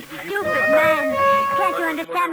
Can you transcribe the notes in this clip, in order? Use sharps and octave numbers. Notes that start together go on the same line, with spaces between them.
D#5
C#5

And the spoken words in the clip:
stupid man. Can't you understand?